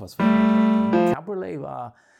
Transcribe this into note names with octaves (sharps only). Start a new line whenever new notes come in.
G3 A3
F3